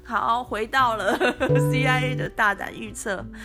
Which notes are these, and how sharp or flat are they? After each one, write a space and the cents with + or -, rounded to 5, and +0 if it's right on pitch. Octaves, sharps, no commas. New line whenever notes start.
D3 +0 B4 +0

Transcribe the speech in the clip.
好，回到了 CIA 的大胆预测，